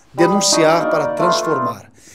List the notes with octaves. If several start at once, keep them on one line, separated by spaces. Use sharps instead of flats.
G3 G4 B5 D#6
D4 D#4 F#4
A#3 D#4 D5
A3 F4 B4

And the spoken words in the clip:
Denunciar para transformar.